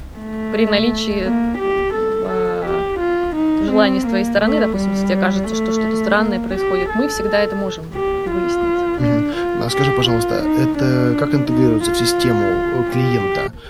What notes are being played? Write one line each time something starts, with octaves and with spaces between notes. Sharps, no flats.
A3
A#3
G4
A4
A4
G4
F4
D#4
C4
A#3
A3
G3
A3
A#3
G4
A4
G4
F4
D4
F4
G4
F4
D#4
D4
D#4
F4
G4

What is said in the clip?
при наличии э, желание с твоей стороны, допустим, если тебе кажется, что что-то странное происходит, мы всегда это можем выяснить. Угу. А скажи, пожалуйста, это как интегрируется в систему э, клиента?